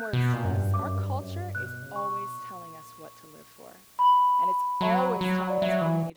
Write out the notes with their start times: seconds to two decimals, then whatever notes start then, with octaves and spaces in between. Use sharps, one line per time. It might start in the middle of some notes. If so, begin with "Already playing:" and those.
Already playing: F#6 G6
0.13 B2
0.33 A#2
0.45 F#2
0.53 G2
0.74 F#2 D6
0.95 G2
1.15 F#2
1.34 G2
1.55 B2 F#6
1.82 C#3
1.96 C#6
2.09 B2
2.36 A#2
3.99 C#3 B5
4.26 D3
4.53 F#3
4.81 F#3 A#5
5.21 F#3
5.49 D5
5.61 F#3 E5
5.81 E3